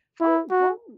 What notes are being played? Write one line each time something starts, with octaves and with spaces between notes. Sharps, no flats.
E4
F#4